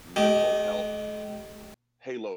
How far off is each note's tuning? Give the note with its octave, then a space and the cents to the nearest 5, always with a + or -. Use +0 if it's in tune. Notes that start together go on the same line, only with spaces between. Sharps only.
A3 -45 G4 -15 D#5 +0